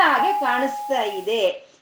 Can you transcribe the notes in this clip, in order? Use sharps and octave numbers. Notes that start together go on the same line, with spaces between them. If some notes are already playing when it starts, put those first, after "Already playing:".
G#5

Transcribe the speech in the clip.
ಹಾಗೆ ಕಾಣಿಸ್ತಾ ಇದೆ.